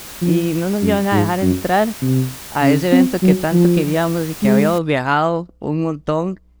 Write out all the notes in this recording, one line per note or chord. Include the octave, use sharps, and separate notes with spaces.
F3
F#2
G#2
F#2
C3
C#3
C4
F#3
F3
G#3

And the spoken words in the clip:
y no nos iban a dejar entrar a ese evento que tanto queríamos y que habíamos viajado un montón.